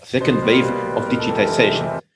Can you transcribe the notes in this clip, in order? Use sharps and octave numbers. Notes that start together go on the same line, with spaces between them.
B2 C5
G3 A#3
B2 B4
G3 A#3
F2 A#4
A4
C3 E3 A3 C4 A#4
F2
C3 E3 A3 C4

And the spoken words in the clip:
second wave of digitization.